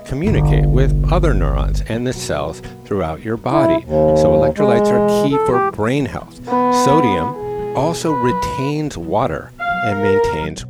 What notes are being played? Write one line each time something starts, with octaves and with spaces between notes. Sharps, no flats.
G1 C2
E4
D#2
G#3
A4
G4
B3
G#4
B4
F5
A#4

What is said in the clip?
communicate with other neurons and the cells throughout your body. So, electrolytes are key for brain health. Sodium also retains water and maintains